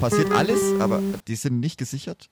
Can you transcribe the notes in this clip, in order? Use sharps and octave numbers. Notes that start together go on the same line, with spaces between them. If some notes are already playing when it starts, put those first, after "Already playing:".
G#3 G#4
G3 G4
G#4
G3
G#3 G4
G3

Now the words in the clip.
passiert alles, aber die sind nicht gesichert.